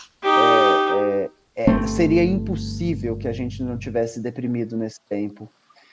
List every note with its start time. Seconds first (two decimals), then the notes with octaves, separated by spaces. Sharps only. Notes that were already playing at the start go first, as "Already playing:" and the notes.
0.23 D#4 G4
1.67 G1 A3 C4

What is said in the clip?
é, é, é, seria impossível que a gente não tivesse deprimido nesse tempo.